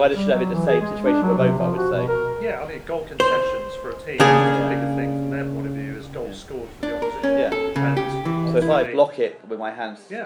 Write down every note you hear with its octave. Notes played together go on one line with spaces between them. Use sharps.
G3
F#3
E3
G#4
G#3
D4
F#3
C3
F3
F#4
B2
A#4
C5
C#3 A#3 D4 G#4
D4
A#4
C#4
A4
C#3
G4
E3
E4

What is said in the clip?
either should have it the same situation for both. I would say. Yeah, I mean, goal concessions for a team are just a bigger thing from their point of view as goals scored for the opposition. Yeah. And So if I block it with my hands Yeah.